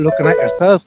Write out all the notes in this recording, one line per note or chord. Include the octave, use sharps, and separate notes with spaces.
C#5 E5
A4 B4
C#5 E5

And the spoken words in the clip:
looking at yourselves,